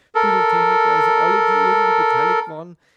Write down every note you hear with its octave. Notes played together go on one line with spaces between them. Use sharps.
A4 A#4